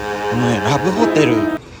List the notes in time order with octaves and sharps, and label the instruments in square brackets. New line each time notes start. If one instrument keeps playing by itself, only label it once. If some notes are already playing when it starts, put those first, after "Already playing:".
Already playing: [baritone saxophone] G#2
[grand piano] D#4
E4
D#4